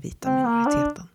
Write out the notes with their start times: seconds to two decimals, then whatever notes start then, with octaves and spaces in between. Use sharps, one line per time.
0.24 C4
0.46 A#3
0.66 D4